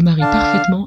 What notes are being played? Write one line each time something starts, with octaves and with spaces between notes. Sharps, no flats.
D3 D4 F5 A5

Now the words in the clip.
marie parfaitement